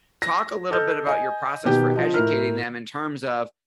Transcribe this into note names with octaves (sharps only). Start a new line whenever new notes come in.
A#6
A4 D#5 F6 G6
D#5 G#5
B2 D#3 G4 G6
F3 D#5
A2 E4 A#4 F6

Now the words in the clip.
Talk a little bit about your process for educating them in terms of